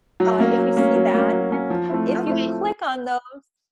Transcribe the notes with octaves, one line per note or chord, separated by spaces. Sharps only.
F#3
A#3 C#4
F#3
A#3 C#4
F#3
A#3 C#4
F#3
A#3 C#4
F3
A3 C4 E4
F3
A3 C4 E4
F3